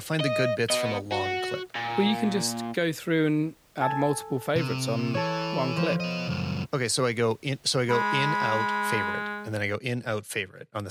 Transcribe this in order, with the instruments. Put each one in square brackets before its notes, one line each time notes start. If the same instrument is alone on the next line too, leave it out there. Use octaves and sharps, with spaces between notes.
[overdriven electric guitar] D#5
B3 D#5
F#4
A#2
[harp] A4 G#5 A5
[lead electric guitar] C3
[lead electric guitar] E3 [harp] A4 C#5
[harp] F3
[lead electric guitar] B3 D#5
C#2 F#2
[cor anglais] G#3 [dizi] B5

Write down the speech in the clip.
Find the good bits from a long clip. Well, you can just go through and add multiple favorites on one clip. Okay, so I go in. So I go in out favorite, and then I go in out favorite on the